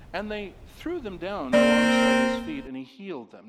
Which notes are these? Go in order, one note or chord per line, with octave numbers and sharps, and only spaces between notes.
A#3 C4 A#4 D5